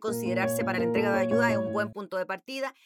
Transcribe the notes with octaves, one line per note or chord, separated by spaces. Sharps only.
A#2 A#4
A#2
A#2 C#5
A#2
A#2 A#4
A#2 A4
A#2 C#5
A#2 C#5
A2 C#5
A2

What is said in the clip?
considerarse para la entrega de ayuda es un buen punto de partida.